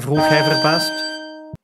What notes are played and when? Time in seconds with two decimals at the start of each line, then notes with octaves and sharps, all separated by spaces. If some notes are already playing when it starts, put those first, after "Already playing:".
0.17 D#4 G5 G6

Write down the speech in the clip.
vroeg hij verbaasd.